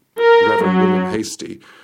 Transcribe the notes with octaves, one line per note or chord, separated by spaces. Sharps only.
A#4
F#3